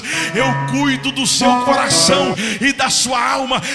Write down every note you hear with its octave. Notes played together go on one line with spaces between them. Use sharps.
E3
C#3
B3
C#4
E3
F#3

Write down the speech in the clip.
eu cuido do seu coração e da sua alma.